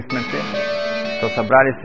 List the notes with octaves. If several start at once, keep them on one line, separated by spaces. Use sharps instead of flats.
E2 A4 D#6
G#2 D5
A3 D5
F#4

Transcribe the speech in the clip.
смерти, то собрались